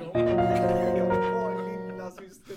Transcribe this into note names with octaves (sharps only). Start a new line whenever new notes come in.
A#2 D#5
F#3 D#5
F5
A#2 D#5
F#3 C5
A#2
C5
F#3
A#4